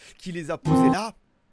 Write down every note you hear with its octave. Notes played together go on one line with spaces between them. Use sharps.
F#2 E3 F3 C4